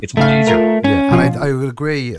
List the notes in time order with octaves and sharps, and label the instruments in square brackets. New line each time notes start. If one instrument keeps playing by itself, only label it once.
[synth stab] G#1 C#3 F5 [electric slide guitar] A3
[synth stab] F4 A#4
[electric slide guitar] C#4
[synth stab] B2 F3 F4